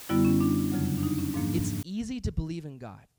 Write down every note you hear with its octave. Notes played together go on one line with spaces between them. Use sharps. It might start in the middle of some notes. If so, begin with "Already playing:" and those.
F#2 D3 G3 B3 E4
C#4
D4
F2 C#3 F#3
D4
D#4
C#4
G#2 F3 A#3 D4